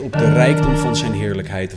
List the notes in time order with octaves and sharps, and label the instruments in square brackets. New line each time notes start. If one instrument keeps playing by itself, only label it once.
[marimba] D3 D#3 F#3 [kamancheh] D4 A#4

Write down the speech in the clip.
op de rijkdom van zijn heerlijkheid,